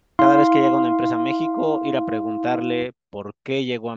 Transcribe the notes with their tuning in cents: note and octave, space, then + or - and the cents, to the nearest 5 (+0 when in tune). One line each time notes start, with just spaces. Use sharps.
E4 -25 F5 +0 C6 +0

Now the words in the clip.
cada vez que llega una empresa a México, ir a preguntarle por qué llegó a